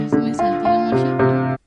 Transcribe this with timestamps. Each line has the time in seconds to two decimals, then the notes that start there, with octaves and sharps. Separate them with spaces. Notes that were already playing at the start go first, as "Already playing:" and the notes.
Already playing: D3
0.13 D3
0.39 F4
0.65 F4
0.92 C3
1.19 C3